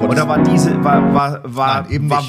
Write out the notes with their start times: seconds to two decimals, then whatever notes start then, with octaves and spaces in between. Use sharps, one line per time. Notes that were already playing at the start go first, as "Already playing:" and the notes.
Already playing: A#2 G#3 B3 E4 G#4
0.36 F#2 D#3 F#3 B3 F#4
0.92 D#2 C#3 F#3 A#3